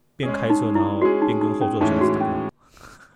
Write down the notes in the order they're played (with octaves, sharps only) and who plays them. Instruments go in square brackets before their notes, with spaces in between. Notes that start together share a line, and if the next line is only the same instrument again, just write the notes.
[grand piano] G#3 C#4 G#4
[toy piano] D#4
E4
[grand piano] G#3 C#4 G#4 [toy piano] F#4
[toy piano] D#4
D#4
C#4
[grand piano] A2 E3 G#3 C#4 [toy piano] D#4
[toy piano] F#4
C#4